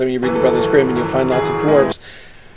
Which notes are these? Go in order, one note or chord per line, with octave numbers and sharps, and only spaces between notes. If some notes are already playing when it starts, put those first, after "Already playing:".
G#1 F#2 E3 B4
A4
A4
G#1 F#2 E3
G#1 F#2 E3
G#1 F#2 E3 G#4
A2 G#3 B3 E4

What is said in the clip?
I mean, you read the Brothers Grimm, and you'll find lots of dwarves,